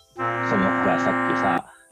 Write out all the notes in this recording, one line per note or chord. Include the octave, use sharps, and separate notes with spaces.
A#2 C4